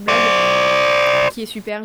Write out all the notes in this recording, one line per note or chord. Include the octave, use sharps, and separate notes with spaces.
C5 D5